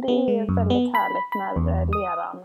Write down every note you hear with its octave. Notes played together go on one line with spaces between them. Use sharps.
B3
G#3
F#2
B3
B5
B5
E2
D#6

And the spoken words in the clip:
det är väldigt härligt när eh, leran